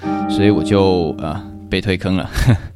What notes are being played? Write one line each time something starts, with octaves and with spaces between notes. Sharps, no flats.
G3 G#3 D#4 G4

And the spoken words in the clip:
所以我就呃被推坑了，